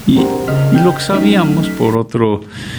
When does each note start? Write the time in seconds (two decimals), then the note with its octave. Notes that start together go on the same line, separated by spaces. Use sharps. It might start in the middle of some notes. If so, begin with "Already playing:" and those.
0.16 C4 D4 F#4 G4 A#4 C5
0.47 C#3 D#5 F6 B6
0.75 G5 G6
1.12 F#3 A3 C#4 D#4 F6 B6